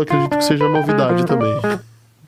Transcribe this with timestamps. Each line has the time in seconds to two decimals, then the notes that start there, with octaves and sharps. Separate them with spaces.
0.10 F4
0.32 D4
0.61 B4
0.75 G5
0.89 G#3
1.09 F3
1.29 A#3
1.41 D5
1.64 G#3